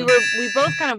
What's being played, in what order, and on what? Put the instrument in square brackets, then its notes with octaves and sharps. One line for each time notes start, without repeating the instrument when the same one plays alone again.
[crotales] G#6 A6 B6 D7 E7 F7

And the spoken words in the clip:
Mhm. were we both kind of